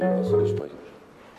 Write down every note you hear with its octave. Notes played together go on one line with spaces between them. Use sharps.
F#3 C#5
B4
A4
G#2 G#4
F#4